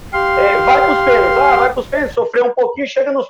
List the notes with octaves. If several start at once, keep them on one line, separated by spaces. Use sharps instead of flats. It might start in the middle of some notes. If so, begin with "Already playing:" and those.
G4 F5 C6